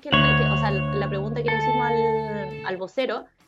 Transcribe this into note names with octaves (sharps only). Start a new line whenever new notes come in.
D2 C#5 F#5
A4